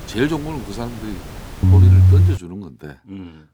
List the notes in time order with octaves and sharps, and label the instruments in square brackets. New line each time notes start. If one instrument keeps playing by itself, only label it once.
[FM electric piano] F#2